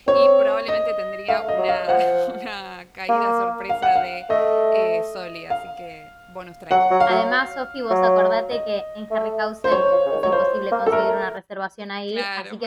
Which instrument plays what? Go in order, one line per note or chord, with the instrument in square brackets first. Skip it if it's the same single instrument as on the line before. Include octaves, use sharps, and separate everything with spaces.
[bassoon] C4 [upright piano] C#5
[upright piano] D#5
[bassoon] A3 [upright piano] F5
[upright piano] D#5
[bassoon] F#3
[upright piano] F5
[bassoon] F3 [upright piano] F#5
[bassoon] A#3
[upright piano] F5
F#5
F5
[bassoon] A3 [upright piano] D#5
[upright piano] F5
[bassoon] F#3 [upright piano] F#5
[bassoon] F#3
[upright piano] F5
[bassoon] F#3
F#3
[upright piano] D#5
[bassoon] A3
[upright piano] C5
[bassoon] F#3 [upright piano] C#5
[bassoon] F3
C#3
D#3
[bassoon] F#3 [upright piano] C#5
[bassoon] F3 [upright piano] C5
[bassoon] A#3
[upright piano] A4
[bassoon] A3 [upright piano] A#4